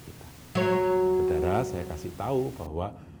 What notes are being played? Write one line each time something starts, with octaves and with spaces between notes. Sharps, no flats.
F#3 C#5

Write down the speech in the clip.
kita. Saudara, saya kasih tahu bahwa